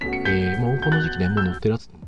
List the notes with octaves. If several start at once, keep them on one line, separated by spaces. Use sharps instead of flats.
B2 A3 C#4 B6
C#7
G6 B6
G6
F#6 A6
E6 G6